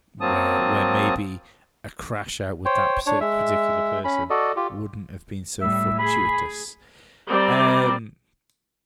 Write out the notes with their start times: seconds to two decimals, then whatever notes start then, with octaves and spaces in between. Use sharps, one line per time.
0.21 F#3 A#3 C4 A5 D#6
2.65 C5 C#5 G5
3.06 D4 C#5
3.21 G#3 E5
4.04 C#4 B5
4.30 F#4 A4 D5 D#5
4.56 F4 G4
5.61 A2 G3 E5
5.99 G#4 B5
7.28 G3 C4 A#4 D5